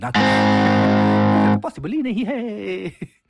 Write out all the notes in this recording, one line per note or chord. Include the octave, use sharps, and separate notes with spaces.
G#2 C4